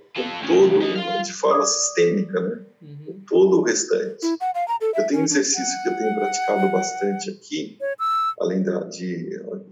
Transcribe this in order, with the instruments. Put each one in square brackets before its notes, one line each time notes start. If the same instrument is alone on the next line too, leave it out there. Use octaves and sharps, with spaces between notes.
[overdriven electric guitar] F4 A4
D2 C#3
G4 D#5
F4 F5
[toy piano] D5 D6 D#6
[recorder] E4
F#5
F5
A#5
A4
E5
C#4
D4
[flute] F#5
C#5
E6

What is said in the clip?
com todo, de forma sistêmica, né? Uhum. Com todo o restante. Eu tenho um exercício que eu tenho praticado bastante aqui, além da, de,